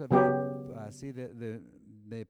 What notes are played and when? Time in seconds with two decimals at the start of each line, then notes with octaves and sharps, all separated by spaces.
0.11 C#3 F#3 B3 G4